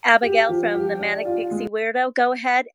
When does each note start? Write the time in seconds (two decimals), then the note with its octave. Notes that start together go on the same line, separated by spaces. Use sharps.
0.23 G4
0.49 F3
0.74 G4
0.99 D4
1.25 F4
1.51 G#3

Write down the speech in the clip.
Abigail from the Manic Pixie Weirdo, go ahead.